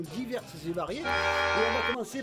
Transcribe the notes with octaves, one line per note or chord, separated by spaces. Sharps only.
E2 D4 G4 A#4 G#5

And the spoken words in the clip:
diverse et variée. Et on va commencer